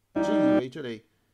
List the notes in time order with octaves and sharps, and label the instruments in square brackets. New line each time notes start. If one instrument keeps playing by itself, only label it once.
[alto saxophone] G3 [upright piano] D#4